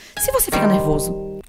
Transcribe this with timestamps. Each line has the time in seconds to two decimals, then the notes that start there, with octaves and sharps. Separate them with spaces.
0.17 G#5
0.52 D#3 G3 C5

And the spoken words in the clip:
Se você fica nervoso,